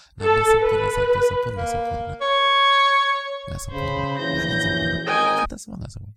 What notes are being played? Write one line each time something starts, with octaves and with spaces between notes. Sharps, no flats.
A4
B4
A#3
C#5
C#3 C5 B5
A#1 F#2 E3 G6 A#6
G#1 A#4 D#5 G5 G#5